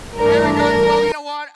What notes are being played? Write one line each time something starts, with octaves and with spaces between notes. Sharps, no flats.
G2 E3 A3 D4 A#4
A#4